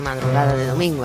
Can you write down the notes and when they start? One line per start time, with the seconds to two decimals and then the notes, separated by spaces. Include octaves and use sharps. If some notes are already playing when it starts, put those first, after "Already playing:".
0.19 C3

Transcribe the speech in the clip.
madrugada de domingo